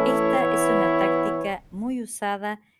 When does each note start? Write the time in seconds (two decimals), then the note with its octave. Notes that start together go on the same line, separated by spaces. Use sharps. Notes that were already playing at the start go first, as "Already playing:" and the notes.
Already playing: E3 A3 C#4 E4 C#5
0.37 E3 B3 E4